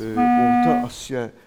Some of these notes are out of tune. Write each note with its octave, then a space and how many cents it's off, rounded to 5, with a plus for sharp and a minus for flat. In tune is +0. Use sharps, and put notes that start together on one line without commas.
B3 -30